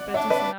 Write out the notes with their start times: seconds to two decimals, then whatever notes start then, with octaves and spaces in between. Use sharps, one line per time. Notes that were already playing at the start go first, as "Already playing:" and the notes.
Already playing: D5 F#5
0.14 D4 C#5 E5
0.30 B4 D5